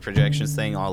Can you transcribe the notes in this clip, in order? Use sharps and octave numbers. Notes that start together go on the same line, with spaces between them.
D3 C#4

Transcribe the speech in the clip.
projections thing all